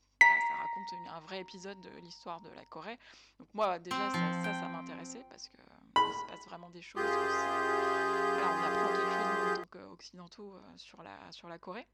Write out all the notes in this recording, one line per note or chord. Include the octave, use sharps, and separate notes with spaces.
A#5 B6
C4
F3
G5
B5
F#2 F4 G4 G#4 G6